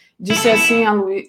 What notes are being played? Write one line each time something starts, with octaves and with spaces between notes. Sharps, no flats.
E4
A4
B3
E4